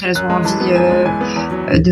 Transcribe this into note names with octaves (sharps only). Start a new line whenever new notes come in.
F#2 F#6
G#3
E3 A5
B3
F#2 G#5
G#3
E3 G#5
B3
E2
F#3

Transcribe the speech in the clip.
elles ont envie de